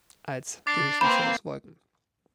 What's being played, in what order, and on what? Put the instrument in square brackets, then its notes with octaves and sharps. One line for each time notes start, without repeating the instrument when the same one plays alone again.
[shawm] D4 [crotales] D6 A6 C7
[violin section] A#3 C4 B4 [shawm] C5 [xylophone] B5